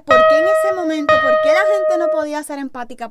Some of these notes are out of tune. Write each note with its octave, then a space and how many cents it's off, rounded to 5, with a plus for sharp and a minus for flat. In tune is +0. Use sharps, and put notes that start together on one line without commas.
D#5 +30
D#5 +0